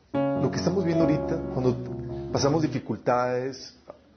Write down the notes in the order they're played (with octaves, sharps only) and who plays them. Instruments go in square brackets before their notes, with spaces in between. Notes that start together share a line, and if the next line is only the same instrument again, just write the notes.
[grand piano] C#3 C#4
F#2
F#2
F#3
E4
C#2 C#4
C#2
F#3
B2
C#2
C#2
B2
B2